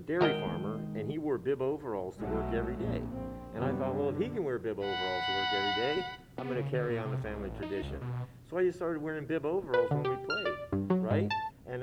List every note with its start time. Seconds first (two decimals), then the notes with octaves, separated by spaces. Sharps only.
0.21 D#3 F#3 G#3 A#4 D#5 G5
2.19 B1 B2 F#3 G#3 A3
2.80 A#1 F2 A#2
3.10 A#1 C4
3.54 F#2 C3 D#3 F#3 G3 B3
3.86 D3
4.85 F#5 B5
6.38 B3
6.56 C#3
6.73 D3
6.90 A#2
7.05 C3
7.24 C2
7.48 A1
7.63 D#4
7.82 C#2
8.01 B2
9.74 B4
9.91 D3
10.05 G4
10.30 F6
10.45 D5
10.72 G2
10.90 F#3
11.10 G#2
11.30 A5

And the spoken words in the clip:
dairy farmer and he wore bib overalls to work every day. And I thought, well, if he can wear bib overalls to work every day, I'm going to carry on the family tradition. So I just started wearing bib overalls when we played, right? And